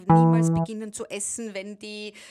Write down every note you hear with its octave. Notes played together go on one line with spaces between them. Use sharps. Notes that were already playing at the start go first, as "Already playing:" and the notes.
E3